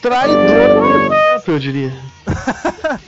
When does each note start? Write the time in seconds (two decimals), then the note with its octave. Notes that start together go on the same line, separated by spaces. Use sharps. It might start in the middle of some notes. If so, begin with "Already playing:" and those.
0.22 G1 F2 D3 D5
0.80 C#5
1.09 D#5